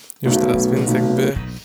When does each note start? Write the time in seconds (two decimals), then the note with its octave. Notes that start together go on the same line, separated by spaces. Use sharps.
0.25 B1 B2 A3
0.86 B1 B2 A3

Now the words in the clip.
już teraz, więc jakby